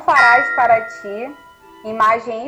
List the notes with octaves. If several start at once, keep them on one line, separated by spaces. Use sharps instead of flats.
F6 A#6 B6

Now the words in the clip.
farás para ti imagem